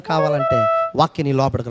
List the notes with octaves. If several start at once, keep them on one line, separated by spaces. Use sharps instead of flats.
A4
C#5
D5
E5
E5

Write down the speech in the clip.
కావాలంటే వాక్య నీ లోపలికి